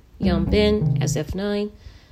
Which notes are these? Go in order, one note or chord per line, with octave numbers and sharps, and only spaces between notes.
C#2 G3
D1 F#3 C#4
C3 D#3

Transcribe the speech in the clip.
Young Bin, SF9,